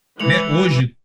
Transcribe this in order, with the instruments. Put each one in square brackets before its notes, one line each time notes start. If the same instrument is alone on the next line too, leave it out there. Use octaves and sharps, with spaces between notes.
[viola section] E3 [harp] G#3 [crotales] C#7 F7 F#7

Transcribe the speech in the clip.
Né? Hoje,